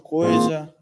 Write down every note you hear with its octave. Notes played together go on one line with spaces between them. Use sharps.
A#2 G#3 C4 F4